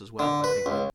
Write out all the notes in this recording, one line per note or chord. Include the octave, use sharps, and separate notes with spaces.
D3
B4
C#2